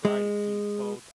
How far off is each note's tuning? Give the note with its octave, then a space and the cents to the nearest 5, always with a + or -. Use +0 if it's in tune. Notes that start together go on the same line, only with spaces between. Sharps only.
G#3 -15